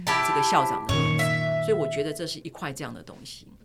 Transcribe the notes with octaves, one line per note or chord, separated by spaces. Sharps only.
E4 G4 A5
F#2 A#2 D#3 C#5
E5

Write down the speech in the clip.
这个校长的面子，所以我觉得这是一块这样的东西。